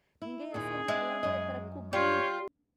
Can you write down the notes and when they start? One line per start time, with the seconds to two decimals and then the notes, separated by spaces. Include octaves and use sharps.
0.22 E4
0.54 D#2 A#2 D#3 G#4
0.88 G#3 D4 E5
1.23 F#2 D#5
1.93 G3 F4 C#5